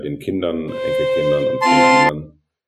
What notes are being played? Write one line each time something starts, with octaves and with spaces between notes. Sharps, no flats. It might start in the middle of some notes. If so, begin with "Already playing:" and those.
C5
C4 F4 A5 C6